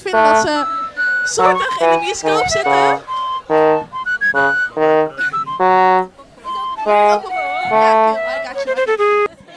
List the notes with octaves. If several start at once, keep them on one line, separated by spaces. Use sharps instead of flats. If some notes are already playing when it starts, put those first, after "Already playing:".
A3 F#6
E6
F#6
F#3 E6
C#6
C6
E3 G#5
D#3 G#5
F#5
E5
C#3 F#5
C6
D#3 A5
C6
F#6
G#6
C#3 F#6
D#3
F#6
E6
C6
F#3
C6
A5
G#3 G#5
F#5
A3
E5
C#5
C5
C5
A4
G#4